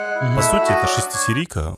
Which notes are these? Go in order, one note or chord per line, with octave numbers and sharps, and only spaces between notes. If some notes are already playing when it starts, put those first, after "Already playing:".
Already playing: G#3 F#5
E4
A3 E5
E5
F#4
D#5
F#3 D5
D4
C#5